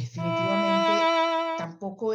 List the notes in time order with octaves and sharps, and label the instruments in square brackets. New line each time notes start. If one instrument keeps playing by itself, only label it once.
[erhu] E4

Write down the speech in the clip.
definitivamente tampoco